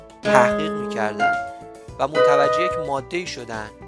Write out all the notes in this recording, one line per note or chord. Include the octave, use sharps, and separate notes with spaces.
G#3
F5
B4 D#5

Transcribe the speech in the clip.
تحقیق می‌کردن و متوجه یک ماده ای شدن